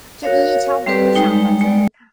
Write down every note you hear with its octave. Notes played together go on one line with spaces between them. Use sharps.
F#4 A#4 C#5 F5
G3 C4 G4 A4 B4 D5
G3 G#3 D#4 G5
G#3 D5